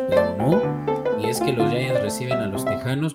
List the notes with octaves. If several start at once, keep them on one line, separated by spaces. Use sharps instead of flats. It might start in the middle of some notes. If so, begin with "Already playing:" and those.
Already playing: C4
C5
A3 D5
D2
B4
D3
C4 A4
B4
A3
A4
D2
F4
D3 F4
C4
C5
D5
A3
C2 E5
C3
E5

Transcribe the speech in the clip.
pero no. Y es que los Giants reciben a los Tejanos.